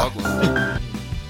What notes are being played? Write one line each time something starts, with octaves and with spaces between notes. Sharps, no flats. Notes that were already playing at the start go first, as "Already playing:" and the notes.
C2 F6
C3
G6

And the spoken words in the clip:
jogo.